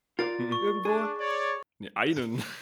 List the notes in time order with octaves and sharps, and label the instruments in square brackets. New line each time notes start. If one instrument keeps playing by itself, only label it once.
[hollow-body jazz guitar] F4 A#4 D5 [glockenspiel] A6
[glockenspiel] C#6
[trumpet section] D4 [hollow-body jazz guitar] G#4
[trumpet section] C#5 D5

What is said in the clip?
Mhm. Irgendwo? Nee, einen.